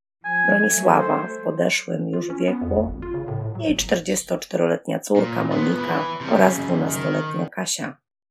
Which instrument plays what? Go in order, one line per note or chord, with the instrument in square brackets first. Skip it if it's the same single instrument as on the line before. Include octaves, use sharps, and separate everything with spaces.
[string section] F3 [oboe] G#5
[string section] F#3 A3
[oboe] C5
[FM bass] F4
C#4
B3
F2
G1
G#1
F4
C#3
A2
A2
F#3
G1
[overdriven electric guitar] A#2
F3 B3
E3
C3 G3
F#2 C#3
D#3